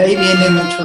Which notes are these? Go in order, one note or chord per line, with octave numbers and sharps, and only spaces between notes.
F4 F6
F3
F4